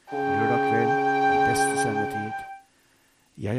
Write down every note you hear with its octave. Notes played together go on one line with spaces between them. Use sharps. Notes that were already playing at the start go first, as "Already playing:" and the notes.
C#3 G5